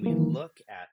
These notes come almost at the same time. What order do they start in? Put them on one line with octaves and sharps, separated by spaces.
F#3 A#3 E3 D#3